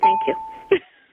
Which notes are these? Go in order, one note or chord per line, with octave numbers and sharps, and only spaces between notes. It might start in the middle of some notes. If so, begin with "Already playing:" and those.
A5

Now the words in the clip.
Thank you.